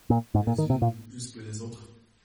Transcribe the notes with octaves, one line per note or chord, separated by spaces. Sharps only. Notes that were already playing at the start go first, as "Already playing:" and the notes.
A#2
G#2
A#2
D#3
C3
A#2